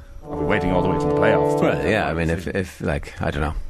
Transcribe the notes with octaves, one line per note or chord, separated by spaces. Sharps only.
D3 E3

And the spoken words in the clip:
Are we waiting all the way till the playoffs? Well, yeah. I mean, if, decision? if like I don't know,